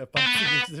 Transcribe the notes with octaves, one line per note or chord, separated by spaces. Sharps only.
C4
B3
A3
B3